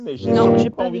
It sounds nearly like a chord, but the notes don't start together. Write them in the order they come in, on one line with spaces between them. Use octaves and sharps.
G2 A#2 A#3 D#3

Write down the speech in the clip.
mais j'ai surtout j'ai pas, pas envie vu.